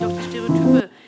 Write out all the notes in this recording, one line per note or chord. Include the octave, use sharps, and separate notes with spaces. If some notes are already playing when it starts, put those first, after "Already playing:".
Already playing: F3 F4
E3 E4
C4